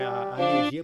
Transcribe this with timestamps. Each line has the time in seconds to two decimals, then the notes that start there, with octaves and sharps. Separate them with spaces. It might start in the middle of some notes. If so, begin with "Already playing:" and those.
Already playing: G3
0.38 F3 D4